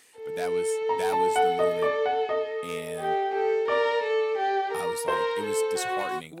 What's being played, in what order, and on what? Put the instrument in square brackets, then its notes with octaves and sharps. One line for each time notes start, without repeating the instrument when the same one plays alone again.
[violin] A4
[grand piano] A#5
A5
F#5
D#5
D5
F#5
D#5
[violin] G4
A4
[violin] A#4 [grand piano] D5
[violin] A4
G4
A#4
[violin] A#4 [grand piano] C5
[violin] A4
F#4